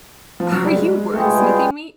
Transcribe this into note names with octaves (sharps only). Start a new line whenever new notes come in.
F3
F#3
G3
G#3
A3 F4 G#4 B4 D#5 G5
G#3
G3
G#3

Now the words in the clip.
Are you wordsmithing me?